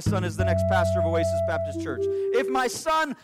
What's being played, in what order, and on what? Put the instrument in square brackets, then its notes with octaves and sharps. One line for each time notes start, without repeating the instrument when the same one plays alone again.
[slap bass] G#2 E3 G#3
[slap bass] F#2 [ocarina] E5
[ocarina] E4
G4